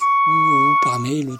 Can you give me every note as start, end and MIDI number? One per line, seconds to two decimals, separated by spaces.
0.02 1.08 85